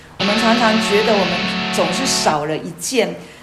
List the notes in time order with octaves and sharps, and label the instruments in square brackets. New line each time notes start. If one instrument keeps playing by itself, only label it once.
[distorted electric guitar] F#3 A3